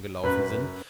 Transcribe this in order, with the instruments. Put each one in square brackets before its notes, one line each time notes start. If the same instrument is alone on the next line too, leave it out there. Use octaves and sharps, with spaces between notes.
[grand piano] F#2 [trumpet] B4